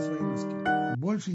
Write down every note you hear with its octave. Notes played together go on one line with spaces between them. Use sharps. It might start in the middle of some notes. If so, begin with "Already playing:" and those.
Already playing: D#3 D5
G3
D#3 F#5 F#6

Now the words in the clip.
свои носки. Больше